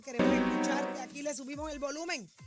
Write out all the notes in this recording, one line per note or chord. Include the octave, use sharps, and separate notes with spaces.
F#3 G3 B3 C4 D#4 C#5